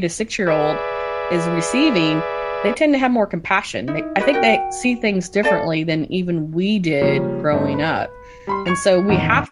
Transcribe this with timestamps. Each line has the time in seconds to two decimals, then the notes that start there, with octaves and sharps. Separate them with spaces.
0.47 G#4 B4 D5 E5
3.88 D#4 E4
4.19 F#4 G#4 B4 D#5
4.33 F#4 A#4 G5
5.43 A4 D5 F5 A5
7.02 C#3 F3 G3 A#3 C#4
7.52 G2 A3 C4 D#4
7.74 B4
8.47 G3 B5 C6
8.66 C#6 G#6 C#7 F7
9.09 A1 E2 D#3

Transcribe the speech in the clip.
to six year old is receiving, they tend to have more compassion. They, I think they see things differently than even we did growing up. And so we have